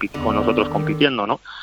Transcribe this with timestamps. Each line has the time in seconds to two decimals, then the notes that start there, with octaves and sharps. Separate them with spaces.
0.14 E2 D3
0.67 D#3